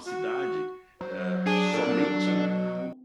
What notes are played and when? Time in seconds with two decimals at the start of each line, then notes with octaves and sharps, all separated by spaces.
0.06 F#4
1.01 F#3 C5
1.47 D4 G#4
1.73 A#2 A4
2.26 B2